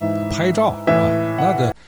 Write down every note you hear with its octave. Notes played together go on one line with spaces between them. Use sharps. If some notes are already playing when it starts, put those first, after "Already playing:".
Already playing: G#2 E3 E5
A2 E3 E5
F#5